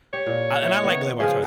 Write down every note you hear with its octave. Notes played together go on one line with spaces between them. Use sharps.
G4 C#5
A#2
E4
D#3 B3 D#5
C#3 F3 G#4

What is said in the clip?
I, and I like Gleyber Torres.